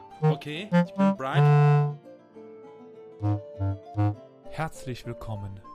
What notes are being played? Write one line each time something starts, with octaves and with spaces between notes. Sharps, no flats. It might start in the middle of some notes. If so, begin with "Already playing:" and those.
D#3
F3
G3
D3
G#2
G2
G#2